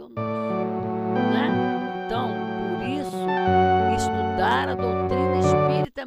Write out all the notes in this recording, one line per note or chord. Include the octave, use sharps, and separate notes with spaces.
A2 D5
F#3
A2
B3 G5
F#3 G5
F#3
A2
F#3
F#3
F#3
A5
G5
F#2 F#5
A3
F#2
F#3
F#2 D5
F#3 C5
D3 D5